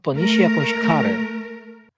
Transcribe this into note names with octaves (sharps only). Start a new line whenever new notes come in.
A3 A#4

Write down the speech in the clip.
poniesie jakąś karę,